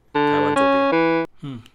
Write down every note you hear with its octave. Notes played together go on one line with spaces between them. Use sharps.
D3
C#4
E3